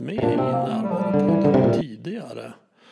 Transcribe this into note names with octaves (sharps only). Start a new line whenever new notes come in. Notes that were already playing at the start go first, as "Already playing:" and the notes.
C3
A#2 D4
C3 C4
A#3
A3
G3
F3
G3
D3
E3
D3
C3
A#2